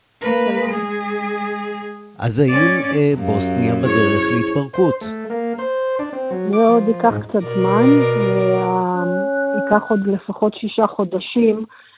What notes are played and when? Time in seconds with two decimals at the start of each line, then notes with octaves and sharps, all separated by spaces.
0.21 A#3 B4
0.72 G#3 G#4
2.48 C#4 D5
3.14 F#2 F#4 G4 F5
3.82 E4 G#4 C5 C#5 G#6
4.74 C5
5.01 A3
5.30 A#3
5.59 C5
5.99 D4
6.13 C4
6.31 F#3
6.53 D6
6.69 F3
7.10 G#2
7.44 B2 A#4 D5
8.95 C#4 F#6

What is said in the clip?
שלום. אז האם אה, בוסניה בדרך להתפרקות? זה עוד ייקח קצת זמן. אה, ייקח עוד לפחות שישה חודשים